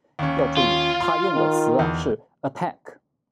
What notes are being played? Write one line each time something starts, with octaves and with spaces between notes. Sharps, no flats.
D#2 C#4
F4
C6
D#3
E2